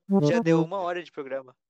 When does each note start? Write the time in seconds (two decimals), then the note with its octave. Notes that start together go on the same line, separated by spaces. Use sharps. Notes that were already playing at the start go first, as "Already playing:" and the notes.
0.09 G3
0.21 D3
0.32 A#3
0.44 E3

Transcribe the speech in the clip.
Já deu uma hora de programa.